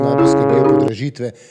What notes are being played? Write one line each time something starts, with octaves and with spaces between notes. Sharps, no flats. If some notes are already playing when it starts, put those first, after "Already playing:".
Already playing: C#3
E4 G#4
G4 A#4
D#4 G4